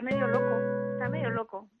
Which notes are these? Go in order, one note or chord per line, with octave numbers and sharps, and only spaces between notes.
B2 G#3 C#5
B4
B2 F#3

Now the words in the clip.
medio loco, está medio loco.